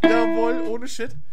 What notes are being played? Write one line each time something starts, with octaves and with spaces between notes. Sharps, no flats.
E4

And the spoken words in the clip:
Jawohl, ohne Shit.